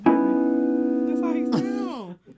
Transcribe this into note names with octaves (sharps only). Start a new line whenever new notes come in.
B3 C#4 D#4 E4 G#5